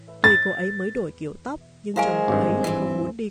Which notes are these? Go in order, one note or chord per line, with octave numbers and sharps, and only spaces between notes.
A6
F#3 G#3 E4 A#4 C5 F5 G#5
G#1 G2
E3 C4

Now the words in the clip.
tuy cô ấy mới đổi kiểu tóc, nhưng chồng cô ấy lại không muốn đi